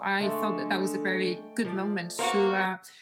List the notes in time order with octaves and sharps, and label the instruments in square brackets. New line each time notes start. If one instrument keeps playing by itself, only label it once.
[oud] D3 D4 [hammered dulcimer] G#3 A3
[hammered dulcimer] G5
[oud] F3 D5
[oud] B3 [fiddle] F#4 [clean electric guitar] A#4 F5 [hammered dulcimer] C5 C#6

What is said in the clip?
I thought that that was a very good moment to uh,